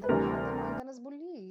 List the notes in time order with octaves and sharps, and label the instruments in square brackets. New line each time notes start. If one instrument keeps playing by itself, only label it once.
[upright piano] B4
D2 C3 E3 G3 A#4